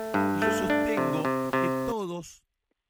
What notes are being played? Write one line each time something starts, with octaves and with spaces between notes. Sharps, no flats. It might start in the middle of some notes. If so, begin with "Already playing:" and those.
Already playing: A3
G2
A3
D4
C3
C3
C3